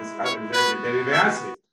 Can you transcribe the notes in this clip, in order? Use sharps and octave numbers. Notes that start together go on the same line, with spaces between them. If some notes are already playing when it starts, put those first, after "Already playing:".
Already playing: G#3 E4
C#5
B3 F#4 B4
E5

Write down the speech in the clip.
They.